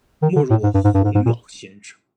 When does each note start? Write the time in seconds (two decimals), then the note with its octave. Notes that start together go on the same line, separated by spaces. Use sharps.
0.23 D#3
0.36 D3
0.50 A2
0.63 G#2
0.74 G2
0.84 G#2
0.95 G2
1.04 G#2
1.15 G#2
1.25 A#2